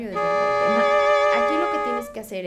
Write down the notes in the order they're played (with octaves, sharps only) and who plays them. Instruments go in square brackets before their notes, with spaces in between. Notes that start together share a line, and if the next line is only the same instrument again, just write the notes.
[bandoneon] G#4 [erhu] D5